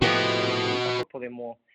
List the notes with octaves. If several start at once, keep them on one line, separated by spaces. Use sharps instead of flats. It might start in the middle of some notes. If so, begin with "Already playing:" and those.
A2 F3 B3 F#4 G4 D#5